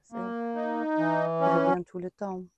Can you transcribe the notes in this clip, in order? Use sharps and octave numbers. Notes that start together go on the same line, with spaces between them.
A#3
D#4
E3
C#4